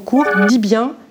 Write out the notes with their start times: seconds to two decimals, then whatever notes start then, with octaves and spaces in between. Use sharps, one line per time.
0.16 D5
0.21 F#5
0.25 G#4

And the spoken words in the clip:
cours dit bien